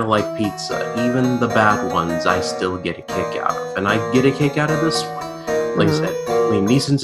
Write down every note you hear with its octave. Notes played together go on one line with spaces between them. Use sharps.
E4
F#4
B2 A#3
D#4
C#4
B2 A#3
B3
C#4
D#4
B2 A#3 C#4
A#2 A#3 D#4
B3
A#2 A#3
B3
C#4
A#2 A#3 D#4
F#4
E4
A#2 A#3 D#4
A#4
B4
A#2 F#3 A#3 C#5
B4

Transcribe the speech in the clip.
of like pizza. Even the bad ones, I still get a kick out of, and I get a kick out of this one. Like Mhm. I said, Liam Neeson's